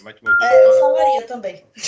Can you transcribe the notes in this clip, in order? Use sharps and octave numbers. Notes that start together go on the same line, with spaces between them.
F6
C5
G#5